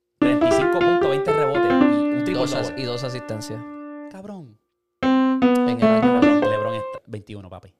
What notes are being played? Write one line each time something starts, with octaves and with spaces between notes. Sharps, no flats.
D4
E4
G4
F4
F4
G4
A4
F4
C4
D4
C4
B3
A3
B3
D4
C5